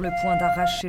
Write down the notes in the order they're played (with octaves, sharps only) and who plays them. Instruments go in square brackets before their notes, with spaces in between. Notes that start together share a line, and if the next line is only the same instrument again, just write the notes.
[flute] F5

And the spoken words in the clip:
le point d'arracher